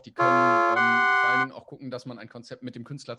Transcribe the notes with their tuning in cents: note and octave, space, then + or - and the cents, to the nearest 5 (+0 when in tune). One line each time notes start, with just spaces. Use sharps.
F4 -15 A4 -35 C#5 +0
G4 +0 F#5 +0 C6 -10